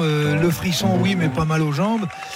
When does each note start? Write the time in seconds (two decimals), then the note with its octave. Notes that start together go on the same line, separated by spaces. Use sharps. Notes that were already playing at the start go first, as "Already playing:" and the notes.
0.24 G2
0.80 A2
0.94 B2
1.22 C3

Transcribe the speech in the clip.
le frisson, oui, mais pas mal aux jambes.